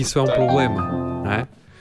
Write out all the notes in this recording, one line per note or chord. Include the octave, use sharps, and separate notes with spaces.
D5
D#5
F5
F2 C3 F3 G5
A5
D#6
F2 C3 F3